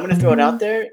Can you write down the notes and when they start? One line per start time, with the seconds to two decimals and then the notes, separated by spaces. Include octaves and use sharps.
0.11 F3
0.21 B2
0.30 A#3